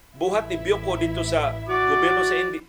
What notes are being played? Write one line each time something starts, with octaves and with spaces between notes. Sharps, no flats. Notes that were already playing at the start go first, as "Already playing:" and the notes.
A1 E4 E5
F#4 D5 D6